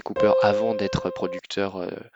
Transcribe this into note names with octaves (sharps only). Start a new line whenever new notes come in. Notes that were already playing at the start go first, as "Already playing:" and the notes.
C5